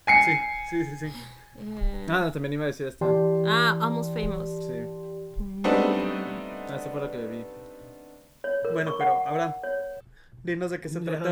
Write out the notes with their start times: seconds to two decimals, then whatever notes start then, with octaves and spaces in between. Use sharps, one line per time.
0.07 G#5 C7 C#7
3.01 E3 G4 D5 G5 A5 C6
5.64 G3 A3 B3 C4 D4 D#4
8.44 C#5
8.65 A#4
8.87 C#6
9.01 F#5
9.63 C#5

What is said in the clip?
Sí, sí, sí, sí. Eh, Ah, no, también iba a decir esta. ah, Almost Famous. Sí. Mm. Ah, esa fue la que vi. Bueno, pero Abraham, dinos de qué se Ya trata.